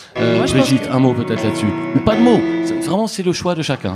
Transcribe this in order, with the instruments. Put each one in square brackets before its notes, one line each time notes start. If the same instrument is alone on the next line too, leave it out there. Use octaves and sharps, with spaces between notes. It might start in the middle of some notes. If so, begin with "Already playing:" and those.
[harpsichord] B2 E3
[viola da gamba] B3 C#4 D4 [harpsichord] D#5
[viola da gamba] B2 D#3 F#3
[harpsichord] A2
[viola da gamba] F2 E4 [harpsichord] A2 B3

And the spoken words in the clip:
Euh, Moi, Brigitte, que- un mot peut-être là-dessus. Ou pas de mots. Vraiment, c'est le choix de chacun.